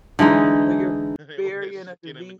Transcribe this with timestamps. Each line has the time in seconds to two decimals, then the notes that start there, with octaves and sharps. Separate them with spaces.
0.19 D3 E3 G#3 D#4